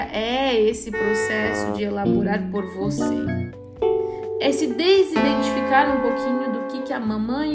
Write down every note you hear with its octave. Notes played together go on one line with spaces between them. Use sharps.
F#4 A4
G#2
A#2 F3 F#3 A#3 C#4 F4
F#3
C#6 A#6
C#3 D4
A#3 D4 F#4 D#5 A5 F#6
F#2 B2 F4 E5 G#6 C#7
F#4 G4 A4
A3 C#4 C5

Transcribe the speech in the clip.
é esse processo de elaborar por você. É se desidentificar um pouquinho do que, que a mamãe